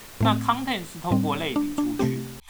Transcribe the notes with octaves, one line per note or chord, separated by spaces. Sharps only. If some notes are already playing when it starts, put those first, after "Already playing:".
A2 A3 C4
A2 G3 C4
D4
D4
C3 A3 C4 G4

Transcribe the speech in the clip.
那 Content 是透过类比出去的。